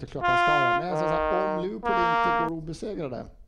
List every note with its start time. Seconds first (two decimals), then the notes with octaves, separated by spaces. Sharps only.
0.23 F4
0.90 D#3
1.85 A#3